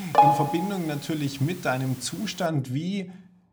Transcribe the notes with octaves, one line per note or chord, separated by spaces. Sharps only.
D5 G#5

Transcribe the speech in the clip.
in Verbindung natürlich mit deinem Zustand, wie